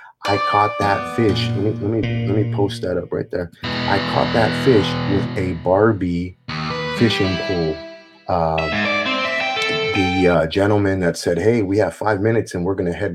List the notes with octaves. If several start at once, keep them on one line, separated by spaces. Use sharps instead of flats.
D5
B3
A#2
A#2
B2 E3
D#2
B4
G3
G4
E4
E5
G#2
D5
C4
E5
G5
A4
G5